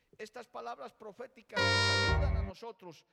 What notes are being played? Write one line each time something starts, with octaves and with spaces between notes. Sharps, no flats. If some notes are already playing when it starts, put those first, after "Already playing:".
G2 A#4 C5 B5
A1 D#2